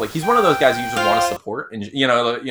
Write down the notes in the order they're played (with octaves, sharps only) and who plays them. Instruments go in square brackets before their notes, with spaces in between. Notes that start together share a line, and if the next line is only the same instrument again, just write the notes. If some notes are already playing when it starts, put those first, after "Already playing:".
[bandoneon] G5
[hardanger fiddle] F4 C5 [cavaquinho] F5